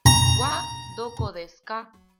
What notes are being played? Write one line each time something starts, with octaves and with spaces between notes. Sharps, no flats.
A#5